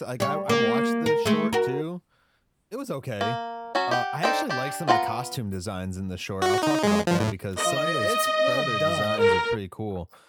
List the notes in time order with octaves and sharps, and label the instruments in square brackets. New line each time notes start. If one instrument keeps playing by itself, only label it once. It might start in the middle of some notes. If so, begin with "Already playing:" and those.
[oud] G3 C#5
A#3
A#4
G#3 A3
F#4 A#4
[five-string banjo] A#3
F#3 C#4 F#4
G4 F#5
D4 D#4 A4 C5 G5
D4 G4
B3 F4 F#5 A5 A#5
[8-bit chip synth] F#4
D#4
G#3
F3
A2
[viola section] D#5
A#4